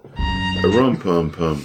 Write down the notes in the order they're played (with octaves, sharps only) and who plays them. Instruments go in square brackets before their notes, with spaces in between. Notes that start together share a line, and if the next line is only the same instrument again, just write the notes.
[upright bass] F#2 [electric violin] A#5